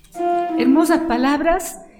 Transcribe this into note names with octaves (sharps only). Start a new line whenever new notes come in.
F4
E4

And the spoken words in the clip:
Hermosas palabras